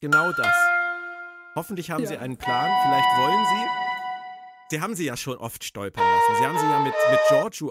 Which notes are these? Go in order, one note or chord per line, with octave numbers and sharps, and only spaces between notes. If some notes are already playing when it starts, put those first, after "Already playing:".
F6
F4
F#5 B5
A#4
A4
D#5